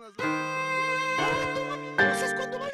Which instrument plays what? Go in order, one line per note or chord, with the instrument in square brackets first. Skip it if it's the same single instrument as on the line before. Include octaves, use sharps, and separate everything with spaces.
[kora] D#3 B4 [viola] C5
[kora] D3 E4 F#5
[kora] G3 A#3 G4 [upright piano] G6 A6